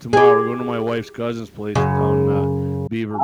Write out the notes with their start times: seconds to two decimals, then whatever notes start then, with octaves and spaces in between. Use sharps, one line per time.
0.13 G4 G#4
1.75 F#2 C#3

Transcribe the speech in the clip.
tomorrow. We're going to my wife's cousin's place down uh, Beaver